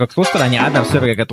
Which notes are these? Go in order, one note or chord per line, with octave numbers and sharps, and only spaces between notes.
G4 C5 F5 G5 C6 C#6
E5 D6 F6 G#6 A#6
G#3 B3 C4 D#4 F#4 A4
D4 E4 G#4 C#5 D#5
G2 D3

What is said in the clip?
a Kosztolányi Ádám szövegeket